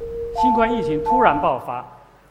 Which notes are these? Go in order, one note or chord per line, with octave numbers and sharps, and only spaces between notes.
A#4
F5 A5
A#4
F5 A5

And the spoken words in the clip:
新冠疫情突然爆发，